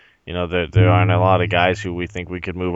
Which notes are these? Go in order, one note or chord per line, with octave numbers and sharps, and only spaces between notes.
G#2 D4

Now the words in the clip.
you know, there there aren't a lot of guys who we think we could move